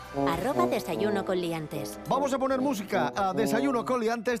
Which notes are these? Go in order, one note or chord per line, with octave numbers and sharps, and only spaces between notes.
C#3
B2
A2
G#2
F#2
G#2
B2
C#3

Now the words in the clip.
arroba desayuno con liantes. Vamos a poner música a Desayuno con Liantes.